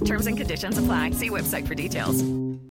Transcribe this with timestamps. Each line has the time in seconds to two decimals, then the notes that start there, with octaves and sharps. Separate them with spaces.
0.02 G#3
0.76 E2
2.08 C3